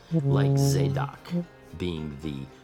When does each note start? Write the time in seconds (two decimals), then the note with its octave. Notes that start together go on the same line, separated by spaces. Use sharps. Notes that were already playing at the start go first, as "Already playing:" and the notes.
0.11 E3
0.22 C#3
1.30 F3